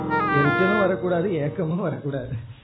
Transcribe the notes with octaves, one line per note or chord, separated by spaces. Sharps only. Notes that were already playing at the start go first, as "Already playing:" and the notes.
Already playing: F1 F2 D#3 G3
A#4
G#4
G4
A#2 F3 A#3 F4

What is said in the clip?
எரிச்சலும் வரக்கூடாது ஏக்கமும் வரக்கூடாது.